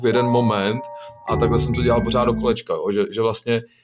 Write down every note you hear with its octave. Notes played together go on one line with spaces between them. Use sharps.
D5 G#5 A#5
B1 E2 D3 F#4 G#5 B6
G#1 D#2 E3 C#7
A1 A3 G6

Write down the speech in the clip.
v jeden moment a takhle jsem to dělal pořád do kolečka, jo, že, že vlastně